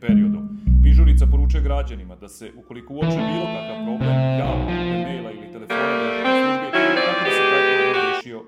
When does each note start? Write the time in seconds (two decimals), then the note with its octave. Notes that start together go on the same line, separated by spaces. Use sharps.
0.09 G#3
0.67 B1
3.02 E3
3.19 A3
4.01 C3
4.44 B1
4.68 F3
5.70 G3 A3 A#3
6.25 C4
6.73 D#3 F#3 C#4 E4
6.96 F3 C4 D5
7.25 G#3 B3 G4
7.94 F#4 G4